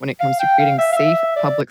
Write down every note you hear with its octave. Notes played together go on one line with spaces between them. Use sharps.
F5
G5
F5
E5
F5
E5
D5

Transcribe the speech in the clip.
when it comes to creating safe public